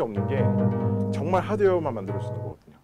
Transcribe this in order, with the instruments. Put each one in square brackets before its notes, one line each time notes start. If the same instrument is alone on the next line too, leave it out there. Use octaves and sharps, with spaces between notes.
[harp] G2 A#2
G#2 B2
G2 A#2
A#2
G#2
G#2 B2